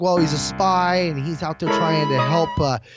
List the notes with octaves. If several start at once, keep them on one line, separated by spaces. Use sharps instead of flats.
C2 D4
G#3 E4 A4 A#4 C#5 B5
C#5 D#5 D#6